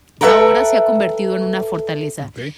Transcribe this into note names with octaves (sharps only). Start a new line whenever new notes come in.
A4 B4 E5 F#5 G5 A#5